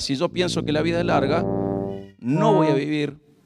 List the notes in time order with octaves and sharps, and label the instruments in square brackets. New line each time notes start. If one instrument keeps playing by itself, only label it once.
[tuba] A#1
[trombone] G2
[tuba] D#3 [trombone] D#4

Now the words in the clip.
Si yo pienso que la vida es larga, no voy a vivir